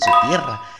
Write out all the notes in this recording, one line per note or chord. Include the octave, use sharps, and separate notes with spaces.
F5
B5
D#6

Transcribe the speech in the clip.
su tierra,